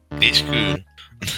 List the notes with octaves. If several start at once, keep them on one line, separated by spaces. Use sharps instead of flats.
D2
D3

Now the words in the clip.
desde que.